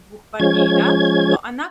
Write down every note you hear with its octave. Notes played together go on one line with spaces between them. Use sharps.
F3 G#3 C#4 G#6